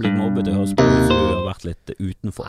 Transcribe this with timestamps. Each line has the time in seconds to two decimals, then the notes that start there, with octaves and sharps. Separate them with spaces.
0.05 G2
0.78 D#2 C3
1.11 C5